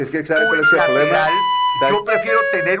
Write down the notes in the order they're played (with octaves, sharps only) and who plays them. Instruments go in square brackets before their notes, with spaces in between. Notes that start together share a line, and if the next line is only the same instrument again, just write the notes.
[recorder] F#6
F6
D5
B5
E5
C#5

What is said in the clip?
es que un lateral, yo prefiero tener